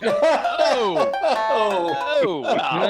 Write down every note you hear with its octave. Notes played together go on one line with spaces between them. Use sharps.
D5
F5
G5
C#5
G5
A3
C#3
G#5
B4